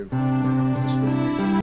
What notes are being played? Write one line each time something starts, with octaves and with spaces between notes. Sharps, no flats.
C3 D4
C3
D4
C3
D4 E4
G3